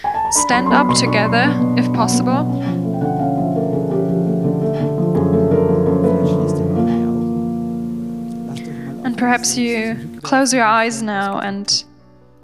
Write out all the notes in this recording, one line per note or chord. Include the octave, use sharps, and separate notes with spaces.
G#5
A5
A#5
D4 B5
F#3 C6
C6
B3 B5
B2 C6
D4 C#6
F#3 C6
B3 C#6
B2
D4
F#3 F#5
B3
F#5
B2
C#4
F3
A3
G5
D3 F#5
C#4 F5
F3 E5
A3 A#4
D3 G#4
C#4 G4
F3 G4
A3
D3
A3
D3
F3
F#2 G#4
A3 A4
D3 A#4
F3
F#2 C5
A3 B4
D3
F3
F#2
A#3 F4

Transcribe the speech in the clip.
stand up together, if possible. And perhaps you close your eyes now and,